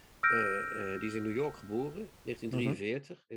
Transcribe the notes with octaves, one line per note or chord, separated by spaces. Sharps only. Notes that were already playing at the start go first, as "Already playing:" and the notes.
E6 F6 G6 A#6 D7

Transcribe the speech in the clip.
uh, uh, die is in New York geboren, 1943, mm -hmm.